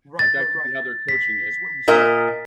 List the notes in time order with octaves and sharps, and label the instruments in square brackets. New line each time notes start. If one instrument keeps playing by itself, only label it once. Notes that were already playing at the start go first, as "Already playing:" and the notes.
[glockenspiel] A6
B6
[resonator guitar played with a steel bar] A#2 A#4 D#5